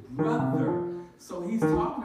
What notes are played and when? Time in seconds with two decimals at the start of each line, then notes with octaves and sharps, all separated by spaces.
0.19 D#3
0.39 C3
0.53 D#3
0.67 F3
1.62 D#3
1.72 F3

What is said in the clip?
brother. So he's talking